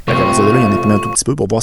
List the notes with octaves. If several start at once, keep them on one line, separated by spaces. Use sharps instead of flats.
C3 A3 F4 C#6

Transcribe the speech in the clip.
Fait qu'à partir de là, il y en imprimait un tout petit peu pour voir